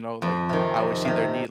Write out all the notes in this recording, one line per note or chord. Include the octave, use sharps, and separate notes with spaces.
F2
C3 D#3
F2
C3 D#3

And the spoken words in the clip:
know, like I always see their need,